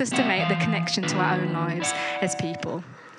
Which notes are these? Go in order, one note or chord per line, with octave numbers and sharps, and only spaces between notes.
G3 A#3 C4 F#4 E5 F#5
E3 F3 D5 F5
D#3 A#3 D4 F4 B4
E4 D5 F#5